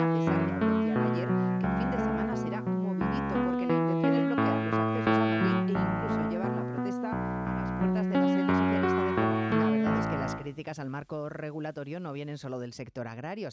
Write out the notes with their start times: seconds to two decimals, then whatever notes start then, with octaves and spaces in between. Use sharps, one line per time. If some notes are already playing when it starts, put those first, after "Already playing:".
Already playing: E3
0.27 F#2
0.61 A3
0.96 B2
1.29 F#3
1.64 C#2
1.98 A3
2.32 B2
2.66 F#3
3.01 C#2
3.35 B3
3.69 E3
4.04 C#4
4.38 A2
4.72 A2
5.07 A2
5.41 F#3
5.75 A1
6.09 A3
6.43 B2
6.78 B3
7.12 B1
7.46 B1
7.81 F#3
8.15 C#4
8.49 F#2
8.83 F#4
9.17 A2
9.52 A3
9.86 A1